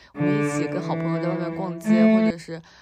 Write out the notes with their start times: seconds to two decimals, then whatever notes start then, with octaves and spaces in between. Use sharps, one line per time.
0.17 D3
0.74 E3
1.86 A3